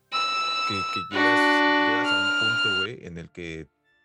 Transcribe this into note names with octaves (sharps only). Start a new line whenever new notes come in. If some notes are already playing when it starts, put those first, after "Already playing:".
E6
D4 F#4
F6